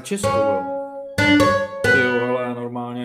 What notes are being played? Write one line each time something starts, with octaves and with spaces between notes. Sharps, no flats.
C#4
D4
C#5
B3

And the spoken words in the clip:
českou, jo. Ty jo, hele, normálně